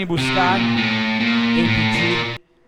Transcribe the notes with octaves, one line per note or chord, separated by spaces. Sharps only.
C3
A#2
A2
A#2
A2
A#2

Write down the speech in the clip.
em buscar, em pedir